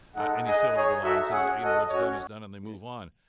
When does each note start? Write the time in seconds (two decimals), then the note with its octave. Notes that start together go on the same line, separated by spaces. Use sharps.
0.16 G#3 D#4 A4 D#5 F#5
0.45 D#4 G#4 D#5 F#5
0.74 D#4 G#4 C#5
1.03 D#4 F#4 A4 E5
1.31 C#4 G#4 C#5 F#5
1.60 F#4 A4 D#5
1.90 C#4 F#4 C#5